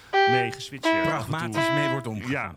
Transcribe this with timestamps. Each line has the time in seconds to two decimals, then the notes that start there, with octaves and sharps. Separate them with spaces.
0.13 G4
0.84 E4
1.55 E4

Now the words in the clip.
mee geswitcht werd. Pragmatisch mee wordt omgegaan.